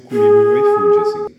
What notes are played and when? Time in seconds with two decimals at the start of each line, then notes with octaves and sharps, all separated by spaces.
0.11 G#4